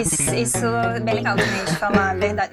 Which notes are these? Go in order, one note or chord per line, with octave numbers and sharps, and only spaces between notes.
E3
D#3
C#3
B2 D#3
A#2 F#3
F#3
G#2
G#2
D#3
F#2 G#3
G#3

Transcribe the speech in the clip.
Isso, isso é bem legal também de falar a verdade.